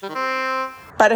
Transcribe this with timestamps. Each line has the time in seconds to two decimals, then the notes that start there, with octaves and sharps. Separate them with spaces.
0.03 G3
0.09 D#3
0.15 C4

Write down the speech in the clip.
Para